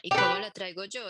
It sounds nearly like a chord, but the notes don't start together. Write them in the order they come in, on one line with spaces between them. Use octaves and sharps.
G4 A4 B4